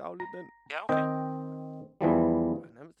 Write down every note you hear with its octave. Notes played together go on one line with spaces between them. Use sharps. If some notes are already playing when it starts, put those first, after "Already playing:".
A#5
D#3 C4 D#5 G5
E2 E3 F3 G3